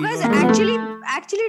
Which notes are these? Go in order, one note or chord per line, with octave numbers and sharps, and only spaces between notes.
A#3
G#3
F3
B3
A3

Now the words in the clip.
guys actually actually